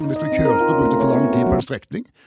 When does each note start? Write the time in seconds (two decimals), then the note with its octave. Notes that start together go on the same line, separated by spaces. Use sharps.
0.01 D#4
0.16 D#5
0.32 C4
0.45 A#4
0.60 F4
0.73 C#4
0.86 A3
1.00 C#5
1.13 B3
1.32 F#4
1.46 F#3